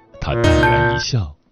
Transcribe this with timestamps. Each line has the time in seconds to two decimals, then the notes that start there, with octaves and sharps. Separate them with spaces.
0.29 A#2
0.44 D#4
0.63 A5 G6 C#7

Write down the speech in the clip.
他淡然一笑。